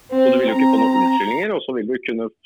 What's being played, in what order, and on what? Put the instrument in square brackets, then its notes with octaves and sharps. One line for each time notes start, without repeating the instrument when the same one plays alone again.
[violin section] C4
[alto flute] C4 [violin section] A#5